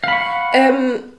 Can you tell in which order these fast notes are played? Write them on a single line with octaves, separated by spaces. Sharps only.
F5 B5 C#6 F#5